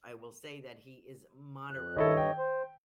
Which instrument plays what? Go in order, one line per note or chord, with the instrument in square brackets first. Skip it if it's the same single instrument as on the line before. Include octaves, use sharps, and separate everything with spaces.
[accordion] F2 F#6
[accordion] G2 C#5 D#5 [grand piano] D#3 E4 A4
[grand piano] G5
[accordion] C5